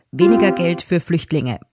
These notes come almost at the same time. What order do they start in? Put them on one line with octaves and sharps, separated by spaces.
F4 G4 C4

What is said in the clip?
Weniger Geld für Flüchtlinge.